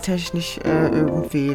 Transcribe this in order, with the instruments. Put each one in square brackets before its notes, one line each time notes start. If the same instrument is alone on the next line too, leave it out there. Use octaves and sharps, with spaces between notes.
[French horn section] F2 [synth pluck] A#3 E4 G4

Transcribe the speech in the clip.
technisch äh, irgendwie